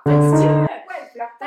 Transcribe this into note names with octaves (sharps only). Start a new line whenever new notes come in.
D3
D#4